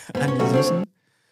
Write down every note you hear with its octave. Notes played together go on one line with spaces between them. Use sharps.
G#2 B3
C#4
C#3 F#3 G3 A3 F#4
C4 D4 C#5